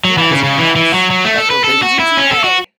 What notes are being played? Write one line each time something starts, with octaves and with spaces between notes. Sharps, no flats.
F#3
E3
C#3
C#3
E3
E3
F#3
F#3
A3
A4
B4
A4
F#4
E4
C#4
A4
F#4